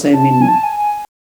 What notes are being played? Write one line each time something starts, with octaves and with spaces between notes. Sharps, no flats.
A5
A5
G#5
A5
G#5
G#5